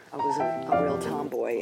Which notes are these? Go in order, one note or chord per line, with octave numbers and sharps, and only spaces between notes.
A#5
A5
E3 E5 G5
C3
F2 D5 F5
C3
A#3